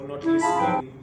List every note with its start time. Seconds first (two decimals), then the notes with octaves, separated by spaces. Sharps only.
0.23 E4
0.41 F4 G#4 F5 A5 B5
0.59 G#2 F3 F#3 B4 G5